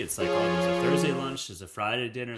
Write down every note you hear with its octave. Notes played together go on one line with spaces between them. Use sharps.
F3 F4 G#4 C#5